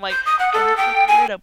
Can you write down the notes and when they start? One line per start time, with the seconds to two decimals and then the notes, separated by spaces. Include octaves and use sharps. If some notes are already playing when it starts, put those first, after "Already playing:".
0.10 G6
0.26 D#6
0.39 F#5
0.53 A4
0.77 G5
1.08 G#5